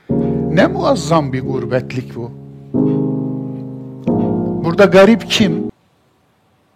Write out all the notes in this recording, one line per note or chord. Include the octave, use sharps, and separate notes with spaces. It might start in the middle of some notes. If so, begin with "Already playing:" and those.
D#2 C#3 F3 A#3 C#4
C#3 G#3 C#4 F4
C3 D#3 G#3 C4
A#1 G#2 F3 A#3
A#2 G#3 D#4 F#4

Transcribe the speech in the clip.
Ne muazzam bir gurbetlik bu. Burada garip kim?